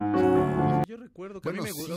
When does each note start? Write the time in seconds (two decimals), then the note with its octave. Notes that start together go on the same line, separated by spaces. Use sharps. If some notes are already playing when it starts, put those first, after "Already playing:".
Already playing: G#2
0.13 F#3 C#4 F#4
0.35 D2
0.55 D3 F3